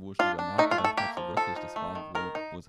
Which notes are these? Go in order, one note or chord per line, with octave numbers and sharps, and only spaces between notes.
D4 F4
D4
A3 D#4
F4
A3
A4
A#3 G4
F3
F3 A4
D#4
A3
D#3
D#3 A#4
D#4